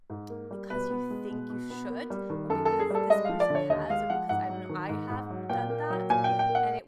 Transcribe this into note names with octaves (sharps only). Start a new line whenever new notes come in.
G#2
A#3
G3
B2 B4
B3
G#3
B2
B2
B3
A#3
G3
D#3
F#2 A4
A#3 A4
G#4
G3 A4
G#3 D#5
F3 F5
D5
D3 C#5
D#2 D#5
G#3 F5
F3 F#5
G#2 F#5
F#3
D#3
G#2
G#2
F#3
A#2 G5
A#3
F#3
A#2 G#5
G5
A#2
G5
A#3
F#5